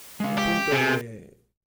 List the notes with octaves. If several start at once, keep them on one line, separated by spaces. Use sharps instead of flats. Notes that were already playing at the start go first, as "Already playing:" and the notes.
G#3 C#4
G4
C3 G#4 A4 G#5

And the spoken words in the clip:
un punto de,